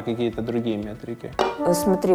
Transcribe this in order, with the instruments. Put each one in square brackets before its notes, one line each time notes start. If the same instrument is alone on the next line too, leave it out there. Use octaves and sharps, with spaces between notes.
[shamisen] A#4 A#5
[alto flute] D4